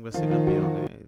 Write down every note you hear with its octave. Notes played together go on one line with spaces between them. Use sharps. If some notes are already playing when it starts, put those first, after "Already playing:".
D#3 F3 F4
F3 F4
F#3 F#4
F3 F4